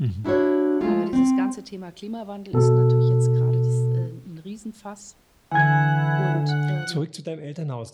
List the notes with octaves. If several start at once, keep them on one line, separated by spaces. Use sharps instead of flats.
D4 E4 F#4 C5 C#5
G#3 A3 F4
C4
B2 A4
D3 E3 E4 F#5 G#5 G#6
F#5